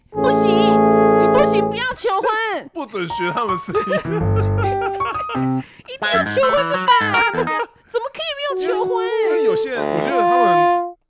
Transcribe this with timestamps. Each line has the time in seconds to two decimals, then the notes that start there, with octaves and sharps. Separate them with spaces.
0.15 A1 A3 C#4 G#4
3.10 A#5
3.49 C#6
3.75 D#6
4.05 E3
4.20 G1
4.64 G4
5.00 C#6
5.14 D#6
5.35 C3
6.02 G#3
6.14 F#2
6.26 G#2
6.43 A3
6.57 E3
6.74 F#3
6.88 B5
7.01 G#2
7.14 A#4
7.34 E2
7.47 D#4
8.51 F#4
9.10 A4
9.76 D2
10.11 F4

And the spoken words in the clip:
不行，你不行，不要求婚， 不准学他们声音，一定要求婚的吧？他都讲，怎么可以没有求婚因婚？为有些人，我觉得他们